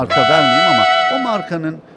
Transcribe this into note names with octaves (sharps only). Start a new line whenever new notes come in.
E5 F#5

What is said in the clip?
marka vermeyeyim ama o markanın